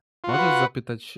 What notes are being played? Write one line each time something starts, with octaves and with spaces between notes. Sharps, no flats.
F4 F#4 B4 F#5